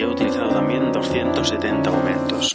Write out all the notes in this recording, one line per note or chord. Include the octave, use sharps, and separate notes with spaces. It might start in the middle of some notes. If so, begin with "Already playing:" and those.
Already playing: F2 B3 C#4
F2 C4 D4
D#4
D3 C4 D4
F#3 C#4 D#4
F2
D4 E4
F2
D3 C#4 D#4
C4 D4